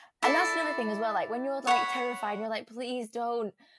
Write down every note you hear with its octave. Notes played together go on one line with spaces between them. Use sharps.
E4 A4 D5
C#5 F#5 B5